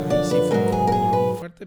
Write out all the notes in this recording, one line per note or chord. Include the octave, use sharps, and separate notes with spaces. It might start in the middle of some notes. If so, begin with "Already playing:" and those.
Already playing: F#2 D3 F3
D5
B4
G#2 F#3 A#4
G#4
A#4
G#4
B4